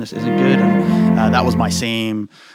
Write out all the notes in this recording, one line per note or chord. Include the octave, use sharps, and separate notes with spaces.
D#3 G3 C4 F4
F2 C3 F3 A3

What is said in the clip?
This isn't good, and uh, that was my same